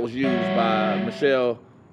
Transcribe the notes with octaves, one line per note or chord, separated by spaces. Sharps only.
G3 F#4 C#5 E5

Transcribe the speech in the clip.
was used by Michelle